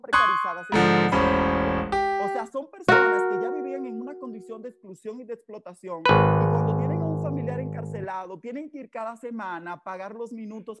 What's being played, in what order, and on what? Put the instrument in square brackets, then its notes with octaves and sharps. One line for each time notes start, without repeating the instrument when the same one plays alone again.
[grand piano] C6 C#6 D#6 F#6 G#6
G#2 D3 F3
E1 A1 C#4 C5 B5
G4
[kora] F#4 A#4
[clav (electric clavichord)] G#1 B4